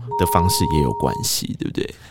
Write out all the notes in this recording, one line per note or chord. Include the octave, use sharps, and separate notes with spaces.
G#4 A#5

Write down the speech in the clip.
的方式也有关系，对不对？